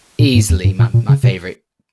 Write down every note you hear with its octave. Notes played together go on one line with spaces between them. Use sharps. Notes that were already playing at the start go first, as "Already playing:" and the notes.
A#2
G#2
E2
G2
A#2
A#2
C#3
B2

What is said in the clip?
easily my my favorite